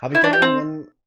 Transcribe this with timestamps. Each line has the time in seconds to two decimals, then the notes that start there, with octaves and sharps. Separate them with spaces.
0.15 E4
0.24 D4
0.33 G4
0.42 C4